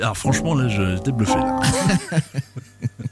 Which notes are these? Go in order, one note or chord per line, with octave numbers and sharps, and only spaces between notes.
A1
C4 D#4 C5 G5 A5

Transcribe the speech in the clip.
Ah, franchement, là, j'étais bluffé, là.